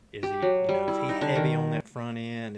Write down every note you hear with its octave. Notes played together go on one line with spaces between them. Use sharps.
G4
F#3
G3
E4
D#4
D3
D#3